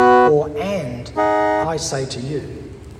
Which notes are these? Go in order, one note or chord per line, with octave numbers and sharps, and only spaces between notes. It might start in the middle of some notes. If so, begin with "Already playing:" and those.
Already playing: B3 F#4 B4
D#4 G#4 D#5 F#5